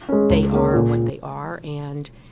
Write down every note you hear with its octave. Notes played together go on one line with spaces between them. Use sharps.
G#3 C#4
C#2
C#3 A#3 C#4
A#2